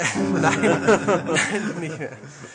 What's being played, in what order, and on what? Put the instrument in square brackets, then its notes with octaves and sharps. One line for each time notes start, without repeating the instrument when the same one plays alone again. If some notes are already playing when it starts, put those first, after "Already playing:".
[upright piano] G#1 G2 G3 C#4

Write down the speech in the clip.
Nein, nein, nicht mehr.